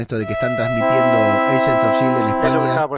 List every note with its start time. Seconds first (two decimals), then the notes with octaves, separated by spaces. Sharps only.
0.25 E5
0.80 C4 E4